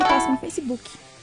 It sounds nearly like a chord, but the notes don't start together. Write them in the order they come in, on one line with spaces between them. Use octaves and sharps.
F#4 A4 E4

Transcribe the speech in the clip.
o Tosca no Facebook.